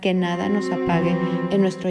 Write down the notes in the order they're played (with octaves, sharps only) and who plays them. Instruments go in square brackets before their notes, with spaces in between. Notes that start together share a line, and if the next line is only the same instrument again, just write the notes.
[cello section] F#3 C4 [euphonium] F#4
[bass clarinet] E3 [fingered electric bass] F3